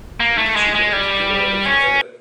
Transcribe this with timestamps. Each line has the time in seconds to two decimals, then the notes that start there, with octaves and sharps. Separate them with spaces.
0.20 A#3
0.38 A3
0.56 G#3
0.75 G#3
0.93 G3
1.65 C#4